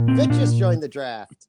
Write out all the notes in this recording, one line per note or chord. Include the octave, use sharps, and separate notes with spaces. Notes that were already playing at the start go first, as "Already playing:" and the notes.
Already playing: A#2
C4
A#2 D4